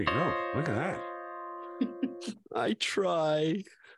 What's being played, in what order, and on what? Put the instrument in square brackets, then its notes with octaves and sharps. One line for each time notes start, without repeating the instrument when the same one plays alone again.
[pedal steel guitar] F4 C5 C#5 D#5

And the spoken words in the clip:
you go. Look at that. I try.